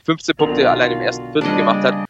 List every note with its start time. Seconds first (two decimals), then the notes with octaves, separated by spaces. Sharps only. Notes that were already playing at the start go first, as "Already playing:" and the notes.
0.39 B1 D3 D#3 F4 F#4 A#4 F7
1.41 C#3 G3 D4 D5 D#5